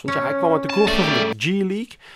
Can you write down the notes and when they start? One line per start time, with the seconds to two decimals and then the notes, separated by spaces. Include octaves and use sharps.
0.08 C#4
0.70 A5
0.87 G#3 A3 D5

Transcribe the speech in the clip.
Want ja, hij kwam uit de krochten van de G-League.